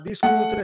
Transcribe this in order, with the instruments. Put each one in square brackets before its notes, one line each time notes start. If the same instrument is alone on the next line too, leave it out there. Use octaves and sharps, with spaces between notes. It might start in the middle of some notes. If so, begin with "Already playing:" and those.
[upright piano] A3 F#5